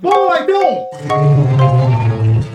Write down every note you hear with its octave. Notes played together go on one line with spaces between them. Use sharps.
C5 F#5 C#6
C5 F#5
G#4 D#5 F#5 C#6
C5 F5 C6